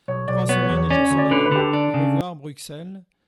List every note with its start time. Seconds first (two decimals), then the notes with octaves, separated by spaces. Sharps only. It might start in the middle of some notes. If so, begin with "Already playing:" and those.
0.08 B1 C#5
0.28 B1 D5
0.49 B3 C#5
0.63 C#5
0.69 E2
0.77 C#5
0.90 C#4 D5
1.04 C#5
1.11 D2
1.18 D5
1.31 D3 B4
1.45 B4
1.52 D3 G4
1.58 A4
1.73 D4
1.94 C#3